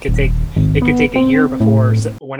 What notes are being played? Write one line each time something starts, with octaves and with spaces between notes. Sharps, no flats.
D#1
G#1
B3
C4
A2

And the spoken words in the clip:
could take it could take a year before one